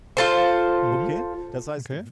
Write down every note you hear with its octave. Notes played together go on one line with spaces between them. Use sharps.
F4 A4 C5